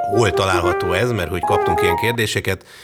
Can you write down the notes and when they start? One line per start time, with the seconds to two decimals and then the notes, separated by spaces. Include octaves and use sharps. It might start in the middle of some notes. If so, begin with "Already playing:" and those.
Already playing: D5 F5
0.12 G4
0.32 G4
0.52 F4
0.62 F4
0.71 G4
1.43 G#5
1.49 G#4 G5
1.62 G4
1.69 G#5
1.75 G#4
1.89 A#5